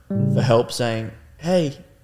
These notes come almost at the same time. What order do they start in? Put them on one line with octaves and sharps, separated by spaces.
G3 A2 C#3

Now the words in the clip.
for help saying, "Hey,